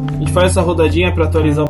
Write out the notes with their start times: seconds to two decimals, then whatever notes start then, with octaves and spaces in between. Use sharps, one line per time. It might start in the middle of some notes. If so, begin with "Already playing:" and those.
Already playing: D3 C4
0.25 F2
0.64 F2
1.03 F2
1.42 D3 D4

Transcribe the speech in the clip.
a gente faz essa rodadinha para atualizar o